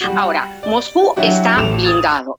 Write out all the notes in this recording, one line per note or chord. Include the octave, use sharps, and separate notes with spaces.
G3 F#4
D5
F#3 D4 E4 F#4 G4
A1 A4 D6 E7 F7
D#6 G#6 A6